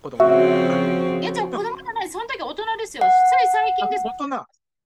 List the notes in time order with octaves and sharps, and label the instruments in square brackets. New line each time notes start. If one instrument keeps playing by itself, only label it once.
[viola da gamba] C#3 F3 C4 [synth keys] F#4 [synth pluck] E5
[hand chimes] F#5